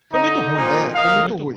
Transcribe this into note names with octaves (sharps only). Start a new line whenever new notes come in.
D3 D#4
A#2 D#3 F3 C4 D#4
A#4 D#5 F5